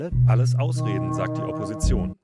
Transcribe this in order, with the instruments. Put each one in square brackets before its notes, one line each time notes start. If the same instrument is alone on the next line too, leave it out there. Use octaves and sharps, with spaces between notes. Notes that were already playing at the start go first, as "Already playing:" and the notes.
[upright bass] B2
[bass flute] D#3
[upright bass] F#2